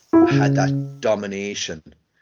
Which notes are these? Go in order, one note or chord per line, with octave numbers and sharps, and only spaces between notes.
E4
F4
C#3